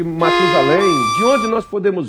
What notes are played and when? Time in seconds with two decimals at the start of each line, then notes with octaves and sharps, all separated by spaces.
0.21 F4 G#4
0.80 D6